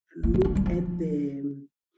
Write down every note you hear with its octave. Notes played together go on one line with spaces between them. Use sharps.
A#3
D3
D4
G3
F3